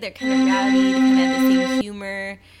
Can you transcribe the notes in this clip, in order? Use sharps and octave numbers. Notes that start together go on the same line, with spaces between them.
C4 B6